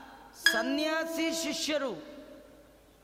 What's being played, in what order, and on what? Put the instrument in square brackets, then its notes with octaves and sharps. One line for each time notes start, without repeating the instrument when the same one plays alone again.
[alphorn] E4 [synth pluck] G#6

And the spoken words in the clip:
ಸನ್ಯಾಸಿ ಶಿಷ್ಯರು.